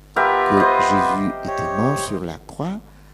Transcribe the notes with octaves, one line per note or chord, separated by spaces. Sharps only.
B3 F4 G4 A#4 B4 E5
C5 D#5
G4 C#5